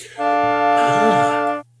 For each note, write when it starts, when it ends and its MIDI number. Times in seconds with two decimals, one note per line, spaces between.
0.19 1.55 62
0.19 1.55 69
0.19 1.55 77